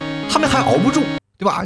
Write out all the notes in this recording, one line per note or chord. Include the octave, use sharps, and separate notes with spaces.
D#3 C#4
G#3
D#4
C3 C#4
C3
D#3